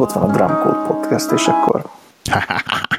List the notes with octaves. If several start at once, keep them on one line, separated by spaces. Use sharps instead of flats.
G#3
C#4
D#4
E4
G#5